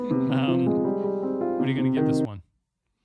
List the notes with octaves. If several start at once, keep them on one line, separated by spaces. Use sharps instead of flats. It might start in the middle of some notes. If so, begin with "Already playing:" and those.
Already playing: B3
C3
C3
F3
G#3
G3
G3
C4
F4
C3
C3
D#3